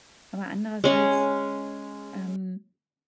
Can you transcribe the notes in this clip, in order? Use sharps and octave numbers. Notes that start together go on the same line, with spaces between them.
G#3 C#4 G#4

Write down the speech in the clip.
aber andererseits, ähm,